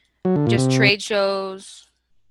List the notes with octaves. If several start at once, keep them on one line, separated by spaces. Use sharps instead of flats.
F#3
D3
A#2
C3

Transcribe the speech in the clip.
just trade shows?